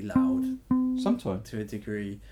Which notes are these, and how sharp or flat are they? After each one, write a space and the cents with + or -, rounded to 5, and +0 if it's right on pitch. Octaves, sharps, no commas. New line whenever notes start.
C4 -10
C4 -40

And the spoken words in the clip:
loud Sometimes, to a degree.